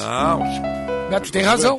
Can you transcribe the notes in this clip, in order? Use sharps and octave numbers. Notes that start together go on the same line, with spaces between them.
C#2 C#3 G#3 C#4
F#5
E5
B4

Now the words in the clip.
Não, Mas tu tem razão.